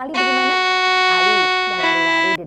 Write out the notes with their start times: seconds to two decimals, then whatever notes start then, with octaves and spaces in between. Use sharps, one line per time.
0.15 F#4
1.80 E4